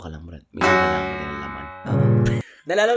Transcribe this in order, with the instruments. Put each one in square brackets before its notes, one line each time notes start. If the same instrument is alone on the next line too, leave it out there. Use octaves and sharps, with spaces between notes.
[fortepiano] F#2 F#4
[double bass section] G2 A#2 C#3